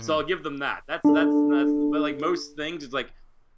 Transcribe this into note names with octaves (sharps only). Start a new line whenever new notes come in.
D4 A4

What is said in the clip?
So I'll give them that. That's that's that's. But like most things, it's like